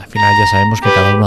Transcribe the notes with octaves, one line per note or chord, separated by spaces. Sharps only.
A#5
G4 B4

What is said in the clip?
al final ya sabemos que cada uno